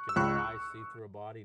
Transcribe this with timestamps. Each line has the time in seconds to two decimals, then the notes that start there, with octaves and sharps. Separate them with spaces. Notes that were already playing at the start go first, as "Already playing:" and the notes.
Already playing: C#6 F#6
0.09 E6
0.16 C#2 C#6 F#6